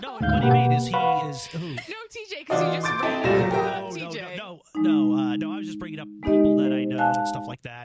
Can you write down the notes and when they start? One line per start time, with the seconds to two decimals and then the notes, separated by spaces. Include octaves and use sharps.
0.20 D2 G#2 F5 G6
0.40 B2 A#3 G4 B4 F#5
0.93 B4 F5 F#5 B5 C#6
2.50 E3 F4 F#4 D5 D#5
2.83 C6 D6 G6 A6 D7
3.03 C4 E4 A4 D#5 E5
3.23 F1 C#2 A#2 G3 A#6 E7
3.37 A#2 F#3 A3
3.51 G4 A#4 E5 G5
4.75 G#3 D#4
6.23 G#3 B3 D#4 G4 D#5
6.65 C5
6.98 F5 G#5 A5 F#6